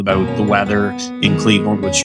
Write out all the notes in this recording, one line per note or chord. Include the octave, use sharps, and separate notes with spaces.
B2 A#3 C#4
C#4
B3
B3
D#3 G#3
C#4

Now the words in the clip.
about the weather in Cleveland, which is